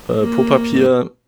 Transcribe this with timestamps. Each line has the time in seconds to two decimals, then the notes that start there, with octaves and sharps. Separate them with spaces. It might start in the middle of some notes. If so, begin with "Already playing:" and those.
0.20 A#3